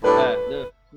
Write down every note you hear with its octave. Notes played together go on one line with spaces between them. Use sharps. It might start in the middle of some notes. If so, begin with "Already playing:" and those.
A2 G3 D4 A4 B4